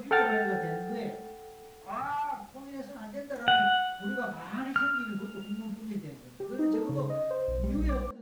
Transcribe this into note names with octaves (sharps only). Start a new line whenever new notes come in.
A4 F#5 G5 F6 A6
F#5
F6
G4
D#4
A4
C#3
D#5
C5
B1
G3
A#1
D6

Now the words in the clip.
필드 마인드가 되는 거예요. 아, 통일해서는 안 된다라는 부류가 많이 생기면 그것도 국론 분열이 되는 겁니다. 그런데 적어도 어떤